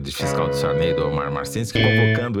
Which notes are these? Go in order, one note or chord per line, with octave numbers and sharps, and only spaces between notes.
C#2 C#3 B4
A2 A6